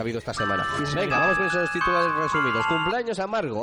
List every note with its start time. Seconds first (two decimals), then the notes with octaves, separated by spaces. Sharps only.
0.37 D6 E6 G6 A6 F#7
1.10 G#5 D6 D#6 G#6 D#7 E7
1.50 F#6
1.81 C6 C#6 D#6 F#6 G6 C#7
2.32 B5 D6 F6 C7 F7 F#7
2.60 A5 F7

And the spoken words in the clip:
habido esta semana. Venga, vamos con esos titulares resumidos. Cumpleaños amargo.